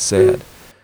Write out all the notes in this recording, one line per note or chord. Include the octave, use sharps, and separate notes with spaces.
F#4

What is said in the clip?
said.